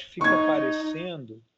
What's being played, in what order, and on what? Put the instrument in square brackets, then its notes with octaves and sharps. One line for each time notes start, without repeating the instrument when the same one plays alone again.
[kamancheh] D#4 [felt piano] C#6 G#6